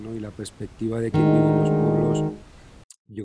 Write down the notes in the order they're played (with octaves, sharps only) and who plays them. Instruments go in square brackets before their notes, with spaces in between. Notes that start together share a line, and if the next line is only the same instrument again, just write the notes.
[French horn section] D2 G#3 D#4 [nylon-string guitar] D#3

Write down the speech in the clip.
¿no? Y la perspectiva de quien vive en los pueblos yo